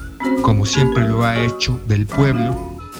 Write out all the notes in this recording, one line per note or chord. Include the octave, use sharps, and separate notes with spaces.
C4 C#4 F#4 C5
A#3 C#4 G4 B5
F#3 A#4
F#4 G#4 C#5 D#5 G#5 C#6
D#3 G3 C#4
D4 F4 F#4 F5